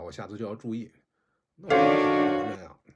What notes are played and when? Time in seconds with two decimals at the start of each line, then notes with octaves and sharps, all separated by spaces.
1.70 D#3 C#4 D4 F#4 A4 C5 C#5 F5